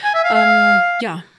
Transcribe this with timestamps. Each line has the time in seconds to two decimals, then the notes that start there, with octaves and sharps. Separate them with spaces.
0.04 G#5
0.14 E5
0.24 F5
0.34 F5